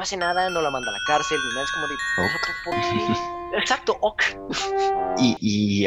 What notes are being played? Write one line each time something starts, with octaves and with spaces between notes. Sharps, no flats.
F6
E7
F#6
C#6
G6
G#6
A#6
B6
F4
G2
G4
F#2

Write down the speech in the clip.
hace nada, no la manda a la cárcel ni nada, es como de, Exacto, ok. Y,